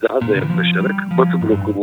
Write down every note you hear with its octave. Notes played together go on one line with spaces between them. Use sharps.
A#2
C3
C#3
E3
F3
G3
F3
G#2
G2